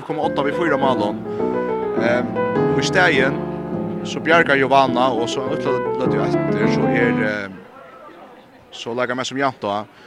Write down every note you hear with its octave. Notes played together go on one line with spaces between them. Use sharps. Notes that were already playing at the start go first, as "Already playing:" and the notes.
B4
D2 D3 F3 C5
C5
B4
C5
B1 A2 F3 B4
E4
G#4
B1 B2 A4
B4
A4
G#4
B1 A2 F3 E4
B4
F1 E2 D3 G#4
D2 D3 F3
A1 G#2 F3
E1 E2 C3 F3
C2 B2 E4
D4
E4
G#4
C2 B2 C5
B4
A4
D2 D3 F3 G#4
F4
E4
G#3
E2 D3 F3 A3
C4
B3